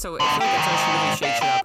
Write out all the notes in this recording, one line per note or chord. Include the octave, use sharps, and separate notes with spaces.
B2 D3
B3 G4
F#2 D#3
G#2 D#3
D5 F5
A4 G5